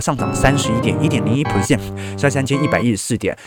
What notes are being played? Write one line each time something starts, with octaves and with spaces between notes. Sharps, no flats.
G#2 C3 F#3 C#4 E6
E2 C#3 C4 C5
G2 A#2 D3 D#3
G2 A#2 G5 G#5 B5 C#6
G2
E3 C5 C#6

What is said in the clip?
上涨三十一点一点零一 percent，在三千一百一十四点。